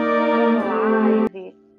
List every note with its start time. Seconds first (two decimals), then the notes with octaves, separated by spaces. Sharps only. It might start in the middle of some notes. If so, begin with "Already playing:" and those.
Already playing: A#3 D#4 A#4 D5
0.64 A3 C4 G4